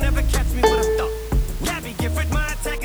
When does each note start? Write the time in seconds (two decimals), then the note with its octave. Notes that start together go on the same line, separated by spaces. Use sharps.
0.02 A1
0.63 A4